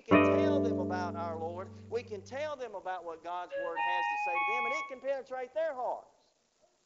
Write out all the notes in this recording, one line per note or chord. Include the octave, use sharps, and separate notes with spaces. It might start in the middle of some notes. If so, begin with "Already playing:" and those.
G2 A3 D5 D#5
C#5
G#5 A#5
C#6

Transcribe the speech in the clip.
can tell them about our Lord. We can tell them about what God's Word has to say to them, and it can penetrate their hearts.